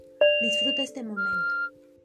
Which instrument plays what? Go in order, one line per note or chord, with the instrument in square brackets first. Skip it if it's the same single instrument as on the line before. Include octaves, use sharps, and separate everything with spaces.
[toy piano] D5 [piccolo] F7
[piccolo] F6